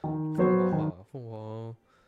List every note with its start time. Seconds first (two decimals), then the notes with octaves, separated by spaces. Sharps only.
0.04 D#3
0.38 F#3 B3 F#4 C5
0.72 D#3